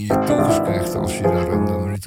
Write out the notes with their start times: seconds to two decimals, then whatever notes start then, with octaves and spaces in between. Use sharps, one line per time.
0.10 G#1 C4
0.30 D4
0.38 G#1
0.48 E4
0.67 F3
0.95 G#1
1.24 F3 G#4
1.52 G#2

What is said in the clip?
je togens krijgt als je daar een, minuut